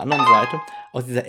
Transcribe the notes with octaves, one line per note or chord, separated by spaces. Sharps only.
A5
D#6
C6
G#5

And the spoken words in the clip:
anderen Seite aus dieser